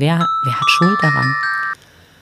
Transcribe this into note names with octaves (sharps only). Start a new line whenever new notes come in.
E6
D6
A6
A#6
A6
G6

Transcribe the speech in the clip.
Wer, wer hat Schuld daran?